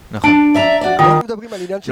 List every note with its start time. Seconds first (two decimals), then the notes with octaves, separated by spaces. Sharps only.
0.24 D4 A5 D7
0.54 D5 E5 A#5
0.81 F#4 D5
0.99 D#3 F4 G5 D#6